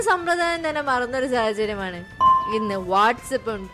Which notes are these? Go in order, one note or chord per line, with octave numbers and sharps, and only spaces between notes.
C6